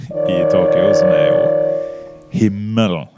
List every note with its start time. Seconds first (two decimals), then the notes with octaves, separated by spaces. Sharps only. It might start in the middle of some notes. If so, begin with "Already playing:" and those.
0.11 D#3 F3 C#5 D5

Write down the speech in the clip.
i Tokyo, som er jo himmelen.